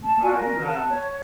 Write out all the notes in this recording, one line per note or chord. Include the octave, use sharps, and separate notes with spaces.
A5
F4 F#4 D5 G#5
A#4
F#5 A5
C#5